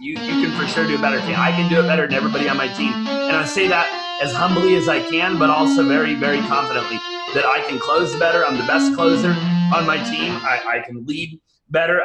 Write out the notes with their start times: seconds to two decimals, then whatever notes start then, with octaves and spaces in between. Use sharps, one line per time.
0.16 A#3
0.29 C#4
0.40 A#3
0.54 F3
0.64 G3
0.73 A3
1.03 A3
1.18 G3
1.26 E3
1.32 F3
2.10 G3
2.18 A3
2.33 A#3
2.47 G3
2.77 A3
3.06 C#4
3.34 D4
3.63 G4
3.92 F4
4.39 F4
4.50 E4
5.37 C#4
5.46 D4
5.56 C#4
5.95 A#3
6.23 G3
6.33 A3
6.43 F4
6.52 A4
6.81 F4
7.28 G4
7.40 A4
7.69 A#4
7.97 A#4
8.12 A4
8.22 A#4
8.31 A4
8.55 D4
8.70 C#4
8.98 C#4
9.13 A3
9.23 F3
9.32 E3
9.42 F3
9.72 G3
10.00 A#3
10.19 G4
10.29 F4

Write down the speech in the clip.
You you can for sure do it better okay? I can do it better than everybody on my team. And i say that as humbly as i can but also very very confidently that i can close better. I'm the best closer on my team. I, I can lead better.